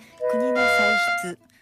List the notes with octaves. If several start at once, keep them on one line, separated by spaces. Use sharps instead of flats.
B4 D#5
F5